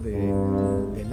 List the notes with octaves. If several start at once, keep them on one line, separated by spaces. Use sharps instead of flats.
G2 F4
C4
C4
G#3
G#3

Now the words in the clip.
de, del